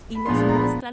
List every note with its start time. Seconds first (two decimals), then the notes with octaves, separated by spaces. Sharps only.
0.15 B5
0.26 A#2 F3 G#3 B3 D4 C6
0.40 C6
0.49 A#5
0.55 B5